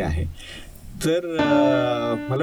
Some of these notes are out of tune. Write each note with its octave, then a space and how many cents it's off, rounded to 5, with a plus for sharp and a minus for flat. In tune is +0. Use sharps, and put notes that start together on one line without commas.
D4 +5